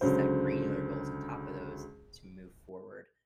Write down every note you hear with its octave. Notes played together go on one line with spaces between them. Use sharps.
C#2 D3 F#3 C5